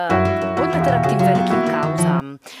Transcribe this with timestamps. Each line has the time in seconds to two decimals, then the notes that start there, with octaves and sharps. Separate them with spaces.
0.09 F#2 E4 F#4
0.25 G3
0.41 F#2
0.57 E2 E4 F#4
0.73 E2
0.80 F4 G4
0.88 B2
1.04 C#3 F#4 G#4
1.19 F#3 F4 G4
1.35 B3 F4 G4
1.50 A#3 E4 F#4
1.66 D#3
1.83 D#3
1.98 F3